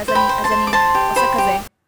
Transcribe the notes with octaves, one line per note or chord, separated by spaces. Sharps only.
C5
G5 B5
C5
A5 C6
C5
D6
C5 A5 C6
G4
C5 G5 B5
G4